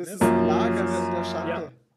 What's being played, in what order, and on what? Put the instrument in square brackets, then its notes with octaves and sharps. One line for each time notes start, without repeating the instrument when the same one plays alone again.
[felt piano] F#2 F3 A#3